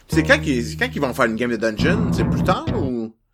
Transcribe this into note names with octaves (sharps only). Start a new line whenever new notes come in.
D#2 D#3
A#1 E2
C2 D3
G1 F#2 B2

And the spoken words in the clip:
C'est quand qu'ils quand qu'ils vont faire une game de dungeon? C'est plus tard ou?